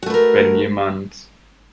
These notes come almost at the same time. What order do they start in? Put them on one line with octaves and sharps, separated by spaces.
F#4 A3 B4 A#4